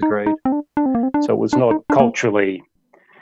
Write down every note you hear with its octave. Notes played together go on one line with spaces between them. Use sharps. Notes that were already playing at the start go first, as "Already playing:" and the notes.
D#4
D#4
C4
D4
D4
C4
A#3
C4
D4
D4
D#4
D4
A#3